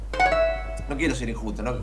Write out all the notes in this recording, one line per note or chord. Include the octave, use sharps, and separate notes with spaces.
C5
F#5
C#5
E5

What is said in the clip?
No quiero ser injusto, ¿no?